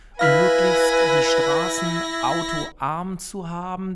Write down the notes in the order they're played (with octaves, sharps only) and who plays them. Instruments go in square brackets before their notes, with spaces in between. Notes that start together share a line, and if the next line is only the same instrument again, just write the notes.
[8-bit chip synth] E4 A#6 [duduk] B4 [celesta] F5 F6 B6 [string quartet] G#5 B5